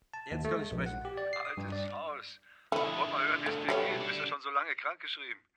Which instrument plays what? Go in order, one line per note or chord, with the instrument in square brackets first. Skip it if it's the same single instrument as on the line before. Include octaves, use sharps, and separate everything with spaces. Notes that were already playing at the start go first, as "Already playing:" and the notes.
[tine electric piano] A5
D#2
A3
G#3
A#1
F#5
G4
D5
C7
D#6
G2
D5
[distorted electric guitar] D3 G#4 [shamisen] A3 E4
[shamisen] A3
[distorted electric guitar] F#3 B3 [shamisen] G3 A3 C#5
[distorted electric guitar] D3 D4